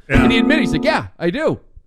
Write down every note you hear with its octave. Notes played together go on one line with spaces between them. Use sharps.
A#3 C4 F4 A4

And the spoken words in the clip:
Yeah. And he admitted, he's like, yeah, I do.